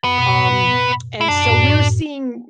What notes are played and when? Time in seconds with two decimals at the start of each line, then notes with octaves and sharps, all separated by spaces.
0.04 F#2 B3
0.18 B2
0.25 A2
1.21 E4
1.28 F#2 D4
1.45 A2
1.50 F#2
1.70 A2